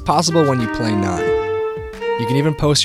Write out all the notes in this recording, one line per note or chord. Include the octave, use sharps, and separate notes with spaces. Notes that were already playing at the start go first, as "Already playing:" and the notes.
G4
D#4
F4
A4
A#4